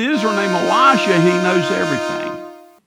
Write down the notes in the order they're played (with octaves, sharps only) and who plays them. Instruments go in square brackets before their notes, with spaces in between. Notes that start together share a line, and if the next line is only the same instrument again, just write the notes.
[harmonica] D#4 F4